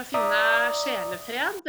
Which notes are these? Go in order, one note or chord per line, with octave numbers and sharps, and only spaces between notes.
D5 E5 A#5 D6 D#6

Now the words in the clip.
å finne sjelefred